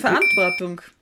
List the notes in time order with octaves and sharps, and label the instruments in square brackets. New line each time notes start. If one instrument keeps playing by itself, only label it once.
[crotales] D7